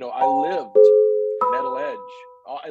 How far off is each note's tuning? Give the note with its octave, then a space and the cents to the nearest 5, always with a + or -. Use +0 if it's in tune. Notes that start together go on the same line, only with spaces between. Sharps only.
C5 +0 G5 +0 A#5 +30
G#4 +45 C5 +0
B4 +20 B5 +0 E6 -45